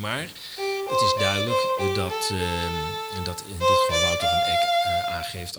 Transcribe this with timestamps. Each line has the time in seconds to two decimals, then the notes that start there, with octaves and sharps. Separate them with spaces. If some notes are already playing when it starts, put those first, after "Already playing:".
0.58 G4
0.88 C5
1.19 D5
1.49 C5
1.80 G4
2.09 A4
2.39 A4
3.61 C5
3.92 D5
4.22 F5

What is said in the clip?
Maar het is duidelijk eh, dat, en uh, dat in dit geval Wouter van Eck aangeeft...